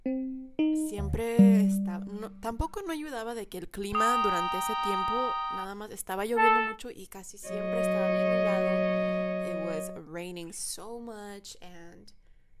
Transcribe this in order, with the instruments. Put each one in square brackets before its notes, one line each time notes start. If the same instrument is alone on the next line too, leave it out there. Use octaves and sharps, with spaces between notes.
[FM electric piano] C4
D#4
D2
[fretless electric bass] G3
[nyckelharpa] G5 A#5 [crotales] D#6
[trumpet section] A4
[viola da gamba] F#3 C#5 D#5